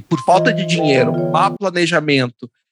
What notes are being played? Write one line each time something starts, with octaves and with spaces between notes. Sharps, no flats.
C6
E3 F4 C5 D#5
A4 B4 D#5 E5 G5
D3 E3 B3
F4 C#5